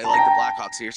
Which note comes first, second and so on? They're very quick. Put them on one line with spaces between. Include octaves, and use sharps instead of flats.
A5 A#5 A#6 G5